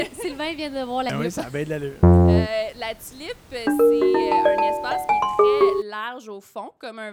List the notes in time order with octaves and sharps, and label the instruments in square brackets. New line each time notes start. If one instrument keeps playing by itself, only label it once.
[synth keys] F2
[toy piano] D4
A#4
F#4
E4
A5
D5
A5
F#5
G#5
C6
G#4
G4